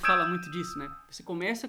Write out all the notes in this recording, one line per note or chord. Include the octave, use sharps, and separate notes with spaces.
D#6 E6 G6 G#6 D7 E7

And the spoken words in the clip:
fala muito disso, né? Você começa